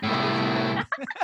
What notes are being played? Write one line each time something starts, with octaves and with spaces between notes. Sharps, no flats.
C2 A2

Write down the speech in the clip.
that is great.